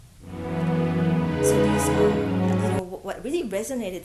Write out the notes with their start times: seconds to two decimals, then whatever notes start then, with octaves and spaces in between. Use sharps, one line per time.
0.18 F#2 E3 B3
1.08 E2 C#3 G#3 D#4 B4
1.53 B4
1.97 G#2 F#3 C#4 C#5